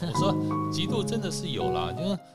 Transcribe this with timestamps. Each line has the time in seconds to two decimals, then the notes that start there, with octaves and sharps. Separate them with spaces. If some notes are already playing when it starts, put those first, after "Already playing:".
0.14 G#2 D#3 F#3 B5
0.51 C#6
0.87 C#3 G#3 C#4
1.60 B2 F#3 B3 F#5
1.97 D#5